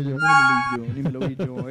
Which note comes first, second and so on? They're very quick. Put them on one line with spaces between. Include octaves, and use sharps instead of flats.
F6 G#5 C#6